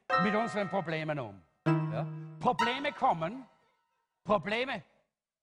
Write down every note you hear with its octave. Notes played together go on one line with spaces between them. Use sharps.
C5 F#5 D#6 E6 A#6
D#3 E4 E7
A#5 B5 E6 F#6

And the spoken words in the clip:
mit unseren Problemen um? Ja? Probleme kommen, Probleme,